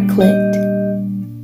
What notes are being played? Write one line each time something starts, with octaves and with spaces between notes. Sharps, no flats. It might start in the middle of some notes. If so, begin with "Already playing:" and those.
G4 D#5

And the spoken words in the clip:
clit.